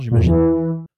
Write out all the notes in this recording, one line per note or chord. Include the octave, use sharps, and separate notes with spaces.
A#2
F#2
E2
E3